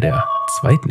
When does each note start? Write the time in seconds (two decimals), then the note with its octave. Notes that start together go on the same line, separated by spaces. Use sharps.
0.03 E5
0.11 D6
0.20 C#6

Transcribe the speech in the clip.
der zweiten